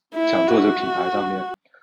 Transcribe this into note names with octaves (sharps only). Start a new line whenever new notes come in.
E4
F#4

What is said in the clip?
想做这个品牌上面，